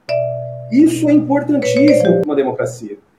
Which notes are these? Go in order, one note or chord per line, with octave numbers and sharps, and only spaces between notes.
B2 D5 E5
B2
A#2 B4 C#5
C#5
C5 D5
F3 G4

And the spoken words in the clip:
Isso é importantíssimo para uma democracia.